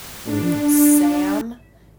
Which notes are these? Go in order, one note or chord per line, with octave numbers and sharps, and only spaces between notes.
D4